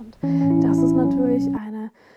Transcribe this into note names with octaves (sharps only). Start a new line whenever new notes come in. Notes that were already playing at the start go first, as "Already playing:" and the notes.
E3 C#4
A2 C#4
E4
B1
E4
B1
F#3 C#4
B2